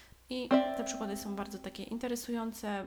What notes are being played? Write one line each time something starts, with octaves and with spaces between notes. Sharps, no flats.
C4 D5 E5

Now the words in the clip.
i te przykłady są bardzo takie interesujące.